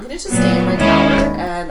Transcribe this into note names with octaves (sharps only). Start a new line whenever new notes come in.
A#2 F#3 B3
D#2 D#3 G#3 C#4 E4